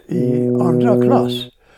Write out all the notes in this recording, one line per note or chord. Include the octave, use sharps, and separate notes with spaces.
B2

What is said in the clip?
i andra klass.